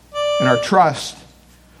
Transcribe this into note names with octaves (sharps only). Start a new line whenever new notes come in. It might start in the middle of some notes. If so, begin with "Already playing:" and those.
D5